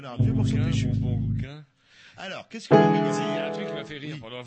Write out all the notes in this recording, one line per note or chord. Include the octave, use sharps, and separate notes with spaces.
G#1 A2 C3
D3 E3 G#3 G#4